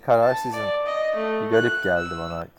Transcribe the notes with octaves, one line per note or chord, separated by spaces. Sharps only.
A5
D5
D#5
A3
F#6
E6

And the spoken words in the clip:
karar sizin. Bir garip geldi bana.